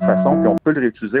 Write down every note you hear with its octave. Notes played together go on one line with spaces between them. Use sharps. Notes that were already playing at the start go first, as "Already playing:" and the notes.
Already playing: F#3 E5
E4